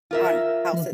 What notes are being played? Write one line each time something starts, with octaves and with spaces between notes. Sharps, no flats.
F4 A#4 E5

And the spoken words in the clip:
on houses.